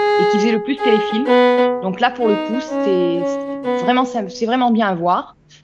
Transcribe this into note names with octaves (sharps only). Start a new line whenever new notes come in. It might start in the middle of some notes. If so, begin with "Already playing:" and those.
Already playing: G#4
G#4
B3
D#4
C#4
C#4
B3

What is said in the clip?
et qui faisait le plus téléfilm. Donc là, pour le coup, c'est vraiment, vraiment bien à voir.